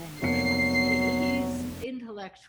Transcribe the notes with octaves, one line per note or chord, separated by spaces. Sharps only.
F1 F#3 A#3 B3 C7 C#7